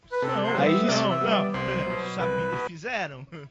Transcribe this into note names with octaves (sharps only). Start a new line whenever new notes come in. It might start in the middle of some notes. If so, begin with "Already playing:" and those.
B4
C3 A4
C5
G3 B3
E5
C3 D5
E5
G3 B3
D5
C2 C5
B2 F#3
C2 B4
B2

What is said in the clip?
São, Aí não, isso... não, tá dizendo, sabi, fizeram.